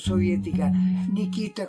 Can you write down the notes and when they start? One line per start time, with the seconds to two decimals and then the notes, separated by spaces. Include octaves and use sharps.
0.07 G2
0.53 F#3